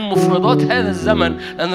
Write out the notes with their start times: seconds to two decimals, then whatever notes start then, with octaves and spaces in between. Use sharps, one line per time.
0.15 E3 F#3
0.44 D3
0.73 F#2
1.02 E2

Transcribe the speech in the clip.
مفردات هذا الزمن لأن